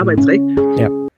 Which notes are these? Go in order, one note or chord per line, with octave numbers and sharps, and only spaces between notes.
C#4
G#4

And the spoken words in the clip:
Arbeitsrecht, ja